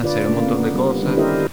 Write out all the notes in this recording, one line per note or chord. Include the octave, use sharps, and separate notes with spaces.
D3 F4 B4 D5
C#3 A#3
B3
G3
D3 D#3 G3 B4
E4 G4 A#4 C5 D#5 E5